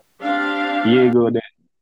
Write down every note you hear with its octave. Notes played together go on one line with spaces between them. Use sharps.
C4 D4 G4 F5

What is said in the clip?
Iya gue deh.